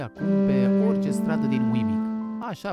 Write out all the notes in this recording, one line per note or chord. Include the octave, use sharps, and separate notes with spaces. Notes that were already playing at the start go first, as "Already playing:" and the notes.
G3
A3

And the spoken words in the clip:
acum pe orice stradă din Wimic. Așa